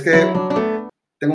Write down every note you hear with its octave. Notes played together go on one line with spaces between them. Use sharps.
F#3 E4
F#3 D4
D4
A3 B3